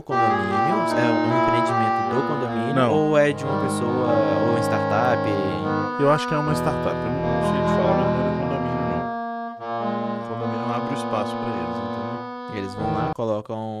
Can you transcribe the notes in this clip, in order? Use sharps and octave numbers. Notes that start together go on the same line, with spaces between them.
A#2 G4
G#4
G4
E4
D#4
E4
G4
B3
A#3
G#3
G#2 D#3 G#3
G3
G#3
B3
C#4
B3
E2 B2
A#3
G#3
G#3
G3
G#3
A#3
A#2 A#3
G#3
G#3
A#3
B3
E2 D#3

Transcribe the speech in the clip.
condomínio? É um- é um empreendimento do condomínio? Não. Ou é de uma pessoa, ou um startup? Eu acho que é uma startup. Eu não, eu não sei te falar, mas não é do condomínio, não. O condomínio abre o espaço pra eles, entendeu? Eles vão lá, colocam